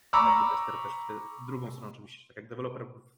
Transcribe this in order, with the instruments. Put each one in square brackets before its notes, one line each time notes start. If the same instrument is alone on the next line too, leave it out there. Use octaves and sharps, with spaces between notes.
[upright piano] A#5 B5 C#6 D6 E6